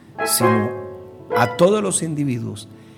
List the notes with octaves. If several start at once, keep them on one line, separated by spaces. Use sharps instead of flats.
A4 E5 G#5
F#4 C5 C#5 D#5 G#5 C6
A4 B4 F5 B5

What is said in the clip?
sino a todos los individuos